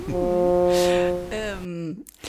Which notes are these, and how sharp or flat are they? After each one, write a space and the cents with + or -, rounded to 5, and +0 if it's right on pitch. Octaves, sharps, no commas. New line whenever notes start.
F3 +30